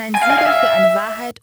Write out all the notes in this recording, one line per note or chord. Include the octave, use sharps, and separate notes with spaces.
G#5
F5
G#5
F5
E5